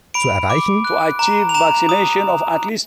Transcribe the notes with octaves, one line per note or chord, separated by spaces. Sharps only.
B5 D7
D6
F#6
A#5
F7
A#5 E7
D#6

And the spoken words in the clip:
zu erreichen, dass